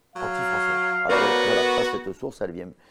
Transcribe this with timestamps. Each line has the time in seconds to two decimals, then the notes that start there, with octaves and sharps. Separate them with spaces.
0.16 F#3 F5
1.09 B3 F#4 A#4 B4 D5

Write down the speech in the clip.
Anti-français alors oui, voilà, ça, cette source, elle vient,